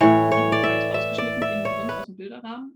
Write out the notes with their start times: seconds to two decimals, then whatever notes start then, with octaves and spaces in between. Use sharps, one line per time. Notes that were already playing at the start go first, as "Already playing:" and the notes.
0.01 A2 E3 C#5
0.32 C#5
0.52 D5
0.64 E5
0.94 E5
1.18 D5
1.42 E5
1.65 C#5
1.89 B4